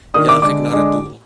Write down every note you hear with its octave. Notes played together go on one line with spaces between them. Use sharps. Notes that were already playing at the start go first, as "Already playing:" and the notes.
D#3 A#3 D4 D#6
D6
D3 G#3 D4 D6
D3 G#3 D4